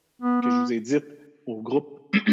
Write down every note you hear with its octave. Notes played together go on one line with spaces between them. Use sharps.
B3
B3